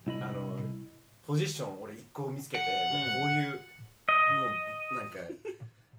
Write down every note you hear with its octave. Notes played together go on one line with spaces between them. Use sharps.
C2 E4 D#5 B5
F#5
D#5